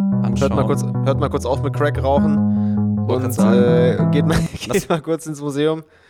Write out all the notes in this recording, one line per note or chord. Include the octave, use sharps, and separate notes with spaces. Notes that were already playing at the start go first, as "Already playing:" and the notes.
Already playing: G3
B2
E2
B2
B2
B2
E2
E2
B2
B2
E2
G#2 G#3
G#2
G#2
G#2
G#2
G#2
G#2 G3
G#2
E3
G#2
G#2 E3
G#2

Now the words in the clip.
anschauen. Hört mal kurz, hört mal kurz auf mit Crack rauchen und äh, geht, mal, geht mal kurz ins Museum.